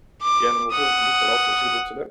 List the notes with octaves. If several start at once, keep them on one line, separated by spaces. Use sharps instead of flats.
D6
F#5 D#6